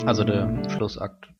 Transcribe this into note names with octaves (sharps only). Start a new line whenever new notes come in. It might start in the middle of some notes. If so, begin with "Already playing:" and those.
Already playing: A#2 A3 E4
D3 G3 D4